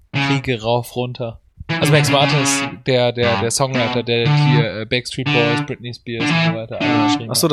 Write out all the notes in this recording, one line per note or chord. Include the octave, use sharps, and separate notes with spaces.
C#3
E3
D3
D3
C#3
C#3
D3
C#3
G2
B2
D3
D3
D3
E3
D3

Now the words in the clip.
Riege rauf runter. Also Max Okay. Martin ist der, der, der Songwriter, der hier äh, Backstreet Boys, Britney Spears und so weiter alle Ah, geschrieben Achso, hat.